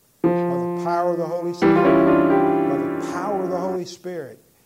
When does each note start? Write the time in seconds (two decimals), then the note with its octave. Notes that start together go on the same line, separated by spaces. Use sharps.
0.24 F3
1.62 E3 G3
1.76 F4
1.85 C#4 E4
2.07 D4 F4
2.30 E4 G4